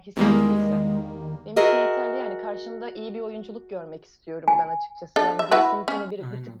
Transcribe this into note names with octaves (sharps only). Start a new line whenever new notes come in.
E2 D#3 G3 G#3 A#3
F#4 G#4 A#4 D#5 E5
G#5
D4 A4
E5
E4 F#4 B4
C#4